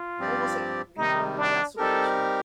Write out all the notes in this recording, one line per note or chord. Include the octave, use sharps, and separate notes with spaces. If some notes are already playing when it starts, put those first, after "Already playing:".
Already playing: F4
G2 F3 C4 G4 D5
C3 D#3 G3 D#4
D4
G3 C4 D#4 G4 A4 A#4